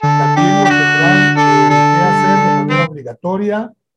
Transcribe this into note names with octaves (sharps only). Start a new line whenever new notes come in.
D3 A4
D4 G4
G4
D4 F#4
D3
D4 A4
D3 A4
G3
D3
D3 C4